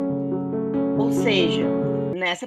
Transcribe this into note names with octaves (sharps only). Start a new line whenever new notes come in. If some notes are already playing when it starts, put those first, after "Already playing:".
Already playing: F#3 A3 C#4
C#3
F#3
A3
C#4
C#3
F#3
A3
C#4
C#3